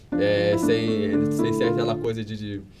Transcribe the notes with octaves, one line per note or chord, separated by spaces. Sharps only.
F3 D4
F3
E4
A3 D4
A3
D3 D4
A3 E4
D3 F4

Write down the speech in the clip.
É, sem, sem ser aquela coisa de, de,